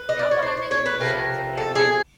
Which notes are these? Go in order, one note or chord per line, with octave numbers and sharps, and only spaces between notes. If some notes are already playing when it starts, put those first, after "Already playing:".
Already playing: B4
D#5
D5
C#5
C5
C#5
C#5
B4
C3 F3 A3 A#4
A4
G#4